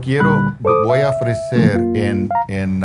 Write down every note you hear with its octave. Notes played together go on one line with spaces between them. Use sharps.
D2 A#2 D3 G3 B5 F#6
A4 C5 D6 D#6
E5
G#2 C#3 E3 F3 A3 A#3
F#2 A#3 F4
F5 A#5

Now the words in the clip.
quiero, voy a ofrecer en, en